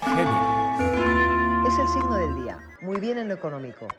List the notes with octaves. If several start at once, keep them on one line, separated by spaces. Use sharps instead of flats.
A3 C4 G#5
A2 G#5 C#6
F2 C4 B4 D7
D#2 A#3 E4 F4 D7